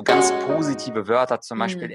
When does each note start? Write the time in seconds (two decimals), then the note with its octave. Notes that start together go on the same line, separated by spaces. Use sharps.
0.08 G#3 C#4 F#4
0.49 D#4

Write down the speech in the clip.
mhm. ganz positive Wörter, zum Beispiel mhm.